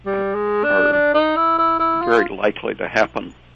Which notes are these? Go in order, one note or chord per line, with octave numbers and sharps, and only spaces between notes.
G3
G#3
D4
D4
D#4
E4
E4
E4
F4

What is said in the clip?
are very likely to happen